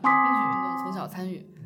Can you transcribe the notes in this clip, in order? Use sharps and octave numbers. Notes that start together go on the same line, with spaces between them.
C4 G#5 C6 D6 D#6 B6